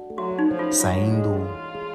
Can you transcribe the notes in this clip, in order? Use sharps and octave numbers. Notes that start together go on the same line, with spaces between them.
F#3 F#4
D#4
F3
F4
F#3 F4
G#3
F4